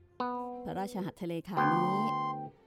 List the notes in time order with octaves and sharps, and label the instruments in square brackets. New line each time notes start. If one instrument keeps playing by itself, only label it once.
[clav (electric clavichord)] B3
[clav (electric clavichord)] D2 B3 [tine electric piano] G5 [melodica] C6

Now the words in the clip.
พระราชหัตถเลขานี้